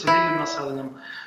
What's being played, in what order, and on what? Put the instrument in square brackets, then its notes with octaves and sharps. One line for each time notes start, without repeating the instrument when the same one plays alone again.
[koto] E4